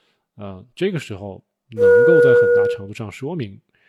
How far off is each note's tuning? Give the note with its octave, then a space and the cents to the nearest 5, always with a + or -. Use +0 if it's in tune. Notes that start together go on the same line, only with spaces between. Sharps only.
B4 -45